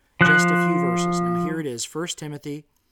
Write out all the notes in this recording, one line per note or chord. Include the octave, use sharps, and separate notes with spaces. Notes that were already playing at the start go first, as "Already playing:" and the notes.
F3 F#6